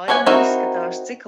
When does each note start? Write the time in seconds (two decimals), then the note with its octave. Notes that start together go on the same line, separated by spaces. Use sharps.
0.08 D4 G4 C#5 F#5 G#5
0.26 C4 D#4 E4 F#4 A#4